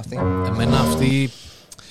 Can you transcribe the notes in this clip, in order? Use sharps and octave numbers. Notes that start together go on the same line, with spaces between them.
F#2
D#2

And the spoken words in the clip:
αυτή. Εμένα αυτή,